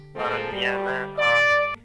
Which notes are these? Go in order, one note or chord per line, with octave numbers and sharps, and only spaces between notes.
F3 G#3 A#3 C4 A4
G3
D5